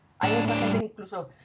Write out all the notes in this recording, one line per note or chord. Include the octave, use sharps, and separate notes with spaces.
A2 D4
D4
G3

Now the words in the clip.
hay mucha gente incluso